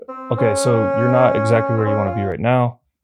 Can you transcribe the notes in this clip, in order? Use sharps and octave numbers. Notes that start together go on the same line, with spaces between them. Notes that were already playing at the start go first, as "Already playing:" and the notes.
C4
C#4
C4
C#4
F4